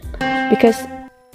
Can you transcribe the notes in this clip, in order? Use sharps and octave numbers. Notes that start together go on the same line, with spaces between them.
C4